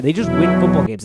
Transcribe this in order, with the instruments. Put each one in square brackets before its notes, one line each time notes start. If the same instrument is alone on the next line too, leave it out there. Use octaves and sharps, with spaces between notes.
[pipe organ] E2 B2 F#3 E4